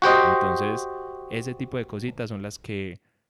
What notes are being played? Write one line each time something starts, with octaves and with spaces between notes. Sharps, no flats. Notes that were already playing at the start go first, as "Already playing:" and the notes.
F#4 G4 C5 D#5